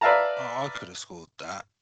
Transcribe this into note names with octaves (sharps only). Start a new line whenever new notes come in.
B4 D5 E5 F5 A5 A#5